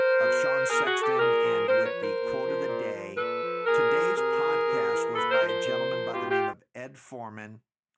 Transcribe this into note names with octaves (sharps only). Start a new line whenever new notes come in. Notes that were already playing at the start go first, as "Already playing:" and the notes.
Already playing: A#4 C5
B2
B2 G#4 A#4
F#4 G#4
G4 A4
A#2 G#4 A#4
F3
A#2 A#4 C5
B4 C#5
F3
A#4 C5
A#2
F3
A#2
F3
A#2 A4 B4
F3
A#2 G#4 A#4
F3
C3 G#4 A#4
E3
C3
E3
A#2 A4 B4
A#4 C5
F3
A#4 C5
A#2
F3
B2 F4 G4
F4 G4